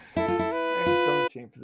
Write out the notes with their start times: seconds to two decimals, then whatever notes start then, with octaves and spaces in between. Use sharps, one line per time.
0.16 E4 A4
0.28 F4
0.39 E4
0.52 B4
0.86 F4